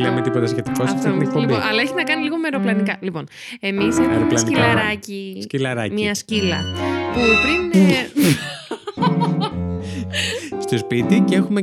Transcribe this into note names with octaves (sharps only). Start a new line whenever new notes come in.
E4 G4
C#3 C4
G3
F1 E3
E2 E4
F#1 A#2 D#4
F#2 F#6
C#4 D#4 F4
D2 G#3 F4 D#6 E6 B6
D3 D#3 F3 F#3 C4
F2
F#2
F4 G4
D3 F#3 G3 C4 D#4 E4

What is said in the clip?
λέμε το... τίποτα σχετικό σε αυτή Αυτό την νομίζω. εκπομπή. Λοιπόν, αλλά έχει να κάνει λίγο με αεροπλανικά. Λοιπόν, εμείς έχουμε ένα Αεροπλανικά πάλι. σκυλαράκι. Σκυλαράκι. Μια σκύλα. Που πριν. ε, Στο σπίτι και έχουμε